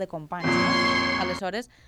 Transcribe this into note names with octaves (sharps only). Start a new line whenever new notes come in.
F2 A#2 C#5 C6